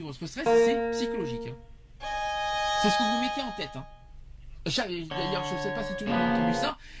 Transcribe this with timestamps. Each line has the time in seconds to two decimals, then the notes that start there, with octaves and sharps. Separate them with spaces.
0.46 A#3
2.01 D#5 G#5
5.11 D3 C#5
6.07 C#3 F3 A#3 B3